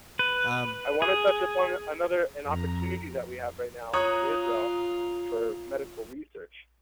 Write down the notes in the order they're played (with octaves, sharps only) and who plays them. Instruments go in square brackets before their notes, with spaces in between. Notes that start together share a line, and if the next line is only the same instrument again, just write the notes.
[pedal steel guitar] B4
G#4
[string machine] F2 A#5
[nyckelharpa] F4 [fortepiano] C#5 [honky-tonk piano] A#5 D#6 F#6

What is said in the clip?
Um, I want to touch upon another an opportunity that we have right now in Israel for medical research,